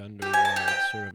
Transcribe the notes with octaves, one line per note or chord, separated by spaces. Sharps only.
G4
G#5
A5
G4
G5